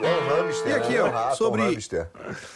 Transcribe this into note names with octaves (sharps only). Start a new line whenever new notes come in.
E3 A3 A#3